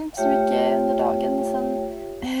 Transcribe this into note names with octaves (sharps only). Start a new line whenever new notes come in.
A3 F4 G4 C#5 E5 G5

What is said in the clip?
inte så mycket under dagen. Sen